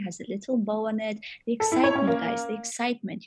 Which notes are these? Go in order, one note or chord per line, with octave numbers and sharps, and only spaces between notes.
A4
E4
C#5
C#4
A#3